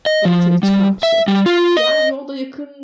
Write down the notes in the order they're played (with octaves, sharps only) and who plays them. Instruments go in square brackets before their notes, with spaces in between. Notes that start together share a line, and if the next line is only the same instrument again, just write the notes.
[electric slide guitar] D#5
F3
G3
E5
G3
F4
D#5